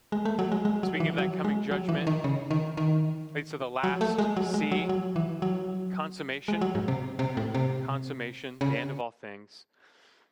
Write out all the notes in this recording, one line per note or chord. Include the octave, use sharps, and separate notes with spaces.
G#3
A3
F#3
G#3
G#3
F#3
E3
F#3
G#3
F#3
E3
D#3
C#3
D#3
D#3
F#3
A3
G#3
F#3
G#3
F#3
F#3
E3
F#3
G#3
F#3
G#2
C3
C3
A2
C3
C#3